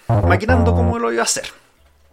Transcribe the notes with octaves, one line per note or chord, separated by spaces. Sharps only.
A#2
G#2
F2
G2
F2